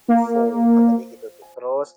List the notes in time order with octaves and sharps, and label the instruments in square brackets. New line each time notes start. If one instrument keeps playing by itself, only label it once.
[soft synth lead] A#3